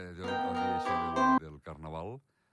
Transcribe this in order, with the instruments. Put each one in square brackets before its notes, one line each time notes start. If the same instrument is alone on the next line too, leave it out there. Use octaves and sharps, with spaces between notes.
[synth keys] B3 [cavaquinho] A#4 D#5 G5
[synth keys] B3
[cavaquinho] A#4 D#5 G5
E4 G4 C5
[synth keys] C4 [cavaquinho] E4 G4 C5